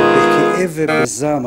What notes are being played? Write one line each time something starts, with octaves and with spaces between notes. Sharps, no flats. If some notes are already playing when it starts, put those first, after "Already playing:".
Already playing: D#3 G#3 B3 F4 G#4
D#3 A#3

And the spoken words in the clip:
בכאב ובזעם,